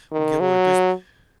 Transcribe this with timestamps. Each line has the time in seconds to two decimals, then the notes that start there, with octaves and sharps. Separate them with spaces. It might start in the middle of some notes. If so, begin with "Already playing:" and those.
0.12 D#3
0.40 F#3